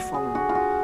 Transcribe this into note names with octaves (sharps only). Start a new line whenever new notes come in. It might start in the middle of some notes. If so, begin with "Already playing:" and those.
Already playing: F#4
G#4
F#4
F4
F#4